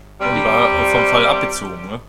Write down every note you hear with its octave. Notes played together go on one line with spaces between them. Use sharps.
C3 G3